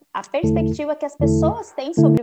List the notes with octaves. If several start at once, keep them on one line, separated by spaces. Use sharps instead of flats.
E2 D3 A3 E4 A4
E2 D3 A3 E4 A4
D3 A3 E4 A4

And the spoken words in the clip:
a, perspectiva que as pessoas têm sobre